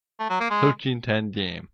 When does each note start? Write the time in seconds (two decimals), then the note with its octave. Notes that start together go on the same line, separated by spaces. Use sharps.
0.20 A3
0.30 F#3
0.40 A#3
0.51 G#3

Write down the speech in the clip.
13-10 game.